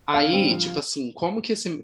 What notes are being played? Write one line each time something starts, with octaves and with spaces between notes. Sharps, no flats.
D3 F5
G3 C4
F3